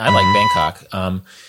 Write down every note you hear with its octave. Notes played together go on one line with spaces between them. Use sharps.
B5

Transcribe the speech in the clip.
I like Bangkok. Um,